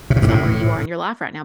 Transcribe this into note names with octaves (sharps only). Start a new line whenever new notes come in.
C3
C#3
G2
A2